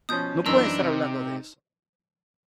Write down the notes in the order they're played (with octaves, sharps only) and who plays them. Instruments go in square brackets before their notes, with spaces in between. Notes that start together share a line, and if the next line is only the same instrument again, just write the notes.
[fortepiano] B2 F3 C#4 [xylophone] D#6 G6
[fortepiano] F#2 E3 D#4 [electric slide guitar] D4 [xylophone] C6 E6 F7
[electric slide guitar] C3 [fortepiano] D#4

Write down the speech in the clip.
No puede estar hablando de eso.